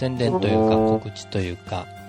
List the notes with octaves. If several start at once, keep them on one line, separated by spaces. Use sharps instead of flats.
C#3
F#3
G2
A2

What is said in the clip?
伝というか告知というか、